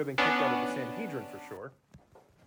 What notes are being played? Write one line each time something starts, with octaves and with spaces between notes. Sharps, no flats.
B3 C#4 D4